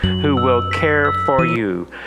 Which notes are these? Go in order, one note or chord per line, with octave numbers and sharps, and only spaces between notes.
F#2 F#3 F#7
E6
B6
E6
E3 D#7